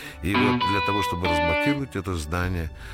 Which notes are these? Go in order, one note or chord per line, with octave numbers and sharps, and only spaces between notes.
B2
B4
D4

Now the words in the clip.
И вот для того, чтобы разблокировать это здание,